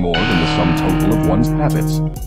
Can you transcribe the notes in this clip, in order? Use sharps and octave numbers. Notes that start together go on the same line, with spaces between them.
D#3 F#5